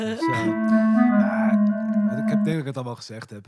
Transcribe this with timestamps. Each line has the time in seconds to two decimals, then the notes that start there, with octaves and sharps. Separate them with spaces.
0.21 E4
0.46 A3
0.71 A3
0.96 B3
1.10 G#3
1.21 A3
1.46 G#3
1.71 A3
1.89 G#3
2.07 A3
2.27 G#3